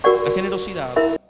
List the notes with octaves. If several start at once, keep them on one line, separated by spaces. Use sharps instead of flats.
F#4 A#4 D5 F#5 C#6
E4 A#4 E5 B5